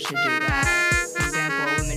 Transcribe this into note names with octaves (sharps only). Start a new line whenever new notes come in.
F5
D#4
D#4
C#4
F4
F4
D#4
C#4
D#4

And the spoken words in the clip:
should do that. For example, a woman